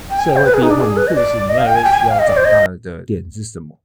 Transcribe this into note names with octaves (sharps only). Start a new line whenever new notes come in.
G5
G#5
G5
C5
B4
G#4
D#4
D4
G#4
B4
D#5
D5
D#5
F5
G5
G#5
G5
G#5
G5
F5
D#5
D5
C5
D#5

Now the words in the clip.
社会逼迫你，促使你越来越需要长大的点是什么？